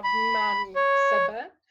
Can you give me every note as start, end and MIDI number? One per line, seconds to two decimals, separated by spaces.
0.04 0.62 83
0.76 1.26 73